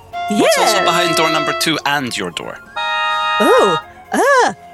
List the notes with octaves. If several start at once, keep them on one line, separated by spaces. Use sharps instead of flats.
F5
F4 E5
D#5 G#5 A#5 D#6 F6